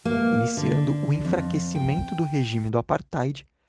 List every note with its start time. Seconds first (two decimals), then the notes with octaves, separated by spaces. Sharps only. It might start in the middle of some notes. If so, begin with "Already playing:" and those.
0.05 A#3
0.57 D3
1.25 F2
1.75 G5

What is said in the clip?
iniciando o enfraquecimento do regime do apartheid,